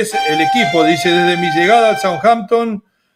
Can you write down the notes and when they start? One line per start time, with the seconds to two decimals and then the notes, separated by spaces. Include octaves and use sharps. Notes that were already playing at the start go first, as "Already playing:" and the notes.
0.12 G5
0.58 F5
1.06 G5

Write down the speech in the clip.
es el equipo. Dice, desde mi llegada al Southampton,